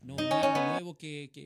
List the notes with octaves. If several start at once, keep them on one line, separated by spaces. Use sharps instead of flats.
D#4 D#5
C#4
C#4
B3 C#5